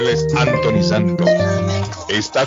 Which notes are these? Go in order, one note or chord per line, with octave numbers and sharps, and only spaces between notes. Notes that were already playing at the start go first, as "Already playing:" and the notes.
Already playing: A#4
D#2
D3
D5
D#2 C5
F3
F3
F3
D#5
G2 D5
G2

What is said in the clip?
él es Anthony Santos. Está